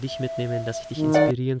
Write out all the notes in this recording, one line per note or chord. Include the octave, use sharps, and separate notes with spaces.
E5
D#3
D5 F#5